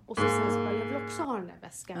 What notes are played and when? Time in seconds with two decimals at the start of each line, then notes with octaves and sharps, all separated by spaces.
0.17 G#2 A#3
0.43 A#3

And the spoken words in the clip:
Och så sen så bara, jag vill också ha den där väskan.